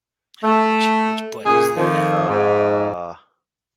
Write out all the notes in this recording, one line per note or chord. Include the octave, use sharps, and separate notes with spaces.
A3
A#2 C#3 G#4
F2 D#3 F3
G#2